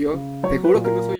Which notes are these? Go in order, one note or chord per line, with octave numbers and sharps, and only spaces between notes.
C#3
F#3 C#5
B4
A#2
A#4